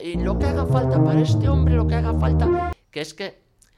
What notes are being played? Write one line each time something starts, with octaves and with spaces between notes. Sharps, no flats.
A#1
E2
C3
D#3
A2
D#2
F4